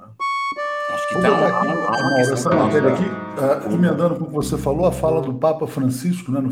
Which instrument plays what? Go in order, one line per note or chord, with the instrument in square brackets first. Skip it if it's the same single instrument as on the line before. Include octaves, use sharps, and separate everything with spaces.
[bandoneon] C#6
D5
G6
[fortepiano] G#2 B2 E3 A3 B3
[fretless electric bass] C2
[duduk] C3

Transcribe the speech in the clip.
Acho que está uma, aqui, uma, uma questão essa matéria nossa... aqui, uh, emendando com o que você falou, a fala do Papa Francisco né, no